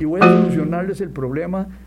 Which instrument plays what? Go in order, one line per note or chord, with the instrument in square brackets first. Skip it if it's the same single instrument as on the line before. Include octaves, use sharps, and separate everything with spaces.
[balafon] F3 A3 F4 F#4 C5